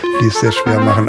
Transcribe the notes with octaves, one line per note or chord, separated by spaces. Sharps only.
F4
C#5
A4
A#4
C5
B3 A#4
C5
C4
C#5